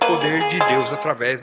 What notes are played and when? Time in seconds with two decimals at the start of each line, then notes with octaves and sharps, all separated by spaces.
0.01 A#3 B4
0.21 G#4
0.40 G#4
0.61 G#3